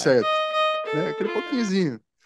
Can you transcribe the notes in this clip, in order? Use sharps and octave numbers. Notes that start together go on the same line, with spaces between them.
D#5
D#5
A4
F4